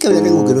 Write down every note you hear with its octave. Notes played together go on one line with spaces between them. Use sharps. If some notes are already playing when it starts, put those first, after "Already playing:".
G#2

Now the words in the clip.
que hablar algo que no